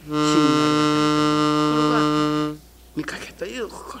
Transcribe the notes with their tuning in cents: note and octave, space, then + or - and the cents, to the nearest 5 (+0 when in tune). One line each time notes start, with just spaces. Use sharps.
D3 +45